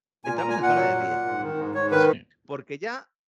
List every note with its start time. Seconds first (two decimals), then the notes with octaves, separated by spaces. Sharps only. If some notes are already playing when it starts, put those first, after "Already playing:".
0.25 A#2 G#5
0.38 A#5
0.42 A#2
0.50 G#5
0.58 A#2 F#5
0.75 F#3
0.92 A#2
1.08 A#2
1.25 G#2
1.42 D#3
1.58 G#2
1.75 G#2 C#5
1.91 D#3 B4